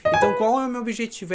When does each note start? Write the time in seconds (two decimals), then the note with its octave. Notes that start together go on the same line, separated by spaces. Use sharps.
0.05 D#5
0.14 G#5
0.22 B4